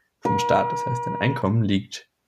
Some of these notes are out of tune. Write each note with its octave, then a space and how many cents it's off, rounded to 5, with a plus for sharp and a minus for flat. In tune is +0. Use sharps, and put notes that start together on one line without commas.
A#4 +45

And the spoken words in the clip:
vom Staat. Das heißt, dein Einkommen liegt